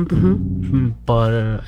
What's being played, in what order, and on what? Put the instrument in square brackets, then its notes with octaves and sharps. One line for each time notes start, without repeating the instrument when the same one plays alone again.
[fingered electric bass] G#1 F#2 C3